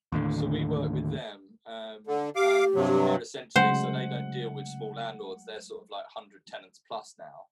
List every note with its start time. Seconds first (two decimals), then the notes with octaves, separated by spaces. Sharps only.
0.12 D#2 A2 D3
2.07 D3
2.36 G4 F5 D6
2.75 G2 C3 F#3
3.56 C#3 F#3 G#3 A3 C5 F#5